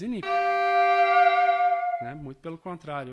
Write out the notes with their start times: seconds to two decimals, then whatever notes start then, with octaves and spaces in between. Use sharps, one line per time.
0.23 G4 F5